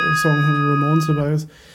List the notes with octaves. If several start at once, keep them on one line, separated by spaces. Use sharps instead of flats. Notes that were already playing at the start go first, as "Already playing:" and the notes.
Already playing: D#6 G#6 D#7